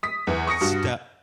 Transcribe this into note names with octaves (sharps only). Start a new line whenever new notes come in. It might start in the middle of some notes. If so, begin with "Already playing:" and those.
D#6 B6
E2 E3
C#6 D#6 A#6 C#7
G2 F#4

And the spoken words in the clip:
si tu as